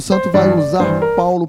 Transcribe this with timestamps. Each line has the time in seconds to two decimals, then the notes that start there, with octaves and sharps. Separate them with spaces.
0.12 C5
0.34 G2 E3 D5
0.57 D5
0.79 G2 E3 C5
1.02 A#4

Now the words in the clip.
Santo vai usar Paulo